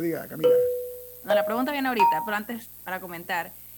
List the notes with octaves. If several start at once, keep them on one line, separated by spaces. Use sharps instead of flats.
B4
D#5
A#5